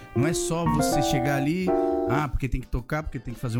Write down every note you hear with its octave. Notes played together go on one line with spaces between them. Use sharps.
F4
A1 E3 A#3 A#5 C#6
C4 A#4 C5 F5
E4 D5 F#5 G5
D4 F4 F#4 A#4 E5 G5